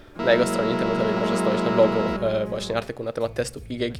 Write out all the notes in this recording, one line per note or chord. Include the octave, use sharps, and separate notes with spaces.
F#3 G#3 A#3 E4